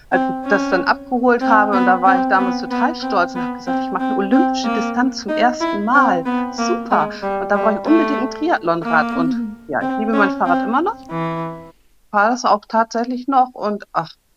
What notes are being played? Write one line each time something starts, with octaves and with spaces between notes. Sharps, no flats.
C4
C#4
C4
B3
C4
B3
B3
C4
B3
C4
C4
C4
A#3
D#4
E4
C4
B3
A#3
G#3
G3
G3
A3
A#3
C4
C#4
C4
E3